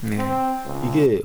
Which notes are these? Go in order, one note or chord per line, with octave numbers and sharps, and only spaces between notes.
C4
C#2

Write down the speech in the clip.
네. 이게